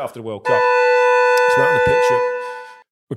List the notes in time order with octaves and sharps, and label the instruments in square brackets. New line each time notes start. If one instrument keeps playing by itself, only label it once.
[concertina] B4 A5